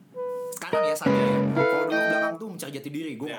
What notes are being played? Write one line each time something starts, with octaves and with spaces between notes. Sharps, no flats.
B4
A#4 D#5
C#3 G#3 A#3 C#4 B4
E4 A4 B4 F5
A3 D#5 G5